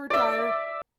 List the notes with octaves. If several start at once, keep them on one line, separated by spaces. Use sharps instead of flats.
D5 E5